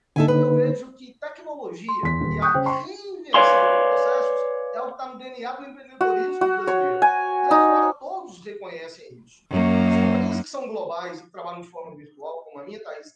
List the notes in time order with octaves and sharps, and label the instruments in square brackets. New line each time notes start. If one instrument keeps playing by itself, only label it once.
[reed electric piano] D3 A#3 D#4 [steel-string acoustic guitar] A4 E5 G#5
[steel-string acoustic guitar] B4
[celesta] C6
[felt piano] E2 B6
D#1
[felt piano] C#6 [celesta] D#6 F#6 G6
[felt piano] C#3 [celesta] C5 G5
[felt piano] C6 C#6
[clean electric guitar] B4 C#5 D5 F5 G#5 C6
[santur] F#4
F#4
C#5
G#5
D#4
[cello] F#2 A#3